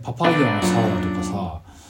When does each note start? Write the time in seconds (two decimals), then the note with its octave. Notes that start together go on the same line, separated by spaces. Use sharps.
0.24 B1 D4 B4 D5
0.62 F#2 A#2 F#3